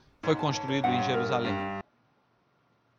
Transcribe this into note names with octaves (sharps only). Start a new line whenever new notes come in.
G#2 C#5
A5
C#5
C#5
G2 F#5
C#5
A#4
A#4
G2 G4
D4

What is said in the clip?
foi construído em Jerusalém.